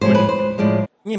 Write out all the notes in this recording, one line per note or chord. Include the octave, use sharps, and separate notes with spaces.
A2 F3 G#3 C5
B4
C5
A2 F3 G#3 D5